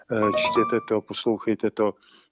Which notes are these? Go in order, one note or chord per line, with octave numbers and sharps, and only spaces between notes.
C#6
D#5
B5
D6